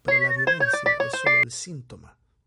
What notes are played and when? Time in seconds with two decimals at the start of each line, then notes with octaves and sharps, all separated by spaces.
0.08 C#5 C7
0.21 B6
0.30 A#6
0.38 A6
0.47 C5 G#6
0.60 C#5 G#6
0.67 G6
0.73 D5
0.86 D5 B6
1.00 C#5
1.13 C5
1.26 D5 C7